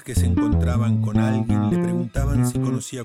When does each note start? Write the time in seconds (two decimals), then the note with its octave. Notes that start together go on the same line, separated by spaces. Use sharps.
0.16 F2
0.37 D4
0.52 E2
0.74 A2
1.15 A2
1.49 G#2
1.71 F3
2.16 A#1
2.35 B2
2.55 C3